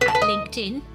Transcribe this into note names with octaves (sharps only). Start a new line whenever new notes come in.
B4
A5
B4
D#5